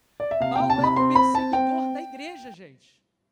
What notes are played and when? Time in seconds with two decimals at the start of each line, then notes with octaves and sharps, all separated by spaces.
0.20 D5
0.31 E5
0.40 C3 F5
0.56 C3 G5
0.70 A5
0.78 C3
0.83 B5
0.96 C4 C6
1.15 C4 B5
1.34 C4 A5
1.53 C4 G5